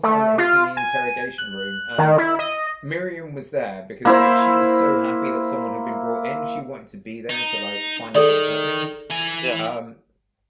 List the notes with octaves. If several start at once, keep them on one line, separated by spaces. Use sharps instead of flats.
A3
F4
G#5
F#6
D#3
E4
D#5
A#3 E4 C5
D#4
D#3 G#4 A4 D5
E3 G#5